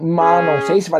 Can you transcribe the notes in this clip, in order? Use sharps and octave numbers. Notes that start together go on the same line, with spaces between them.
C#4 G#4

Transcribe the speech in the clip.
mas não sei se vai